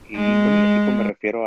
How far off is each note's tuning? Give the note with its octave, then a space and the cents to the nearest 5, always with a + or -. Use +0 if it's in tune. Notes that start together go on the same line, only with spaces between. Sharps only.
G#3 -5